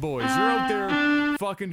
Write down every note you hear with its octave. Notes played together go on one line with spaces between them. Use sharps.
C4
D4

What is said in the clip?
boys. You're out there fucking